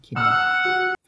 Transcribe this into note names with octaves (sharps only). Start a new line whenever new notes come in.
F#5 E6 F6
F#4